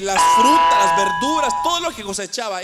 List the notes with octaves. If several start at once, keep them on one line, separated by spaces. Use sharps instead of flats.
G#5 B5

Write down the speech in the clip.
las frutas, las verduras, todo lo que cosechaba